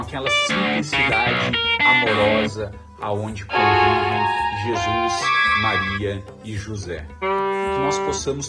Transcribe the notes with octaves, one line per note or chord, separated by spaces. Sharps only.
D5
D2
C#3
G4
B1
A#4
D4
D2
F4 F#4 G#4 A4 G#5 F6
G#5 A#5
F4 G5
C#6 D6 E6 G#6 B6
G3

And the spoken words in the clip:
aquela simplicidade amorosa aonde convivem Jesus, Maria e José. Que nós possamos